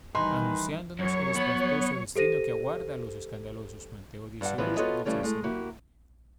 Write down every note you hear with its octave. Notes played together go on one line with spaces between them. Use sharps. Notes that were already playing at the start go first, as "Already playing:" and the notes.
D#3 E3 G3 D#4 B4 G#5 C6
F#2 F#3 C#5
B3
G4 A4 C5 A#6 D#7
G2 G3 F#5
A2 E3 F3 G3 B3 C#4
B3 F4 F#4 A4 C#5 D#5
C#3 E3 G3 A3 C#4
G#3 A3
A#3 E4 F#4 G4